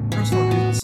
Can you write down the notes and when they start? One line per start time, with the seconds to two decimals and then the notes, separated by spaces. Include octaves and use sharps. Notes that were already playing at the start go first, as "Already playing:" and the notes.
Already playing: A2 C#3
0.12 E3
0.32 F#4
0.51 B3